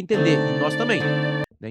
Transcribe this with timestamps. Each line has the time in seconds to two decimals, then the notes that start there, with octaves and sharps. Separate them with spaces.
0.13 D3 A3 C4 D#4 D5
1.00 D3 A3 C4 D#4